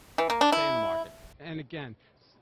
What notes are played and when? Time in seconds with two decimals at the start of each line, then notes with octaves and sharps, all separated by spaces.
0.18 E3
0.30 A#3
0.41 D4
0.52 E4